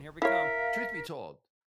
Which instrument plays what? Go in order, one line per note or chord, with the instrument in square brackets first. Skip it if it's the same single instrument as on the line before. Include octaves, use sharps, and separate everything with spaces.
[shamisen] E4 C#5 [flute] A#4 [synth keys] E5 F5 [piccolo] B6